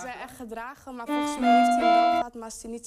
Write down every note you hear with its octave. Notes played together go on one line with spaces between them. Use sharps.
D4
B3 F5
E4 F5